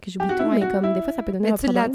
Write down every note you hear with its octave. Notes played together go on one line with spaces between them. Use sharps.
G4
F#4
E4
F#4
E4